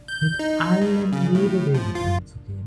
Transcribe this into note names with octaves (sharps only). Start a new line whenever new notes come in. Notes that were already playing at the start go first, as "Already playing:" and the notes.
G6
D#4
G2
C#3
A2
F3
F4